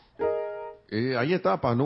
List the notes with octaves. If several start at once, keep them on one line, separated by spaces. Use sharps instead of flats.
G#4 A#4 D#5